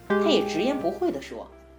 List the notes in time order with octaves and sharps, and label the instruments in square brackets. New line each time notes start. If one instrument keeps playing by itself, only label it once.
[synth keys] G#3 G4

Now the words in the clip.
他也直言不讳地说